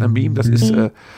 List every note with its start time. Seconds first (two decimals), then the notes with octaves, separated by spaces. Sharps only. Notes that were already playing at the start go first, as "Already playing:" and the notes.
Already playing: A2
0.45 A#2
0.62 A3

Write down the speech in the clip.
Ne? Meme, das ist, äh,